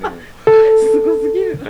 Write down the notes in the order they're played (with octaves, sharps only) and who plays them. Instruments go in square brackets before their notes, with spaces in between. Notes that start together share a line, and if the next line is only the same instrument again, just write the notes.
[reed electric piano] A4